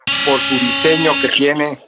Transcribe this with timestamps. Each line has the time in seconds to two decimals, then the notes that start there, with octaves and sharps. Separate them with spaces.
0.08 C#4 D5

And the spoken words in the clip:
por su diseño que tiene.